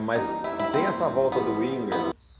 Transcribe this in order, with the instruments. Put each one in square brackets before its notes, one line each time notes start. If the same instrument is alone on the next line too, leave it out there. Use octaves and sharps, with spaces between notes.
[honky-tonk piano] E3 G3 A#3 D4 [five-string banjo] D#4
[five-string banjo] E4
E4
[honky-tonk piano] G#2 F3 A#3 C#4 [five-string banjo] C4
[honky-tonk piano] E3 G3 C4 E4 G#4 [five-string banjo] B3
[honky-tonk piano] E3 G3 C4 E4 [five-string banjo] B3